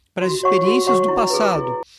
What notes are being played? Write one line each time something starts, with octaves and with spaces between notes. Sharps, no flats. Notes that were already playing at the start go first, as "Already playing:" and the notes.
F#4
C#5 F#5 C#6
F#4
C#5 F#5 C#6
E4
G#4 B4
E4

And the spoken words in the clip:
para as experiências do passado.